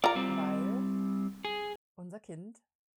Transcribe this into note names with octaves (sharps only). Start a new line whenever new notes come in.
F4 A#4 D5 A#5
G3 C4
G#4